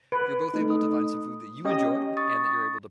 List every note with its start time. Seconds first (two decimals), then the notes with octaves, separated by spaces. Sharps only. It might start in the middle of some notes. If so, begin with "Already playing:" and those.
0.12 B4 D7
0.54 A3 D#4
0.70 D#6
1.65 C#4 G4 D#5
2.17 C#6 D#6 A6